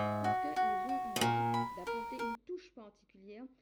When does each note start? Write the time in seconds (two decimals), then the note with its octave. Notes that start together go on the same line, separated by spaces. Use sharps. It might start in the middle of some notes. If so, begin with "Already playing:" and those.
Already playing: G#2 E5
0.24 F#4
0.56 F#4
0.89 F#4
1.16 G#2
1.21 A#2 A#4
1.54 B5
1.87 A#4
2.19 A#4